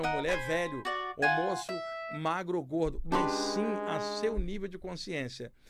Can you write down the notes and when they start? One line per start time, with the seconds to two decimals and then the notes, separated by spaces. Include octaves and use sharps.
0.03 A#4 D#5 F#5
0.28 C5 C#5 G#5 B5
0.85 F#4 D5
1.22 F4 F#5 G#5
1.69 E5
3.12 G#3 C#4 D4 F4 G4 B4 C6